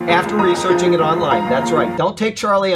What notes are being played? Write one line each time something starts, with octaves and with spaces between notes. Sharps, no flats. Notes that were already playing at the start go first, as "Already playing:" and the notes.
Already playing: D#2 F3
C#2
C#2
F2 A#5 D#6
F2
F3
F3
C#2
C#2
F3 F5 A#5
D#2
D#2
F3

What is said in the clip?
after researching it online. That's right. Don't take charlie.